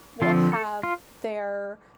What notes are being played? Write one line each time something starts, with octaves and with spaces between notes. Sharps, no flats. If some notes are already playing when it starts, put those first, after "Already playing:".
D3 F3 C4 F4
A4
F4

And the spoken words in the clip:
will have their